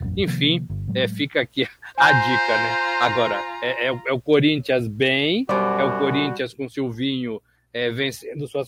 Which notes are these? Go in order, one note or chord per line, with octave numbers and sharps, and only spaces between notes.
E1 A1 F#2
C3 D#3 F3 A#3
G1
A2 F#3 G#3
F4 C5 G#5 A#5 G6
F#2 B2 G3 F#4 C5 D5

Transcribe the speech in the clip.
Enfim, é, fica aqui a dica, né? Agora, é, é, é, o Corinthians bem, é o Corinthians com Silvinho é, vencendo suas